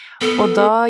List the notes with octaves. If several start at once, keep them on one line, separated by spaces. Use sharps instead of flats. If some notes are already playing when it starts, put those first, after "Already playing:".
B3 A4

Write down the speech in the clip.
og da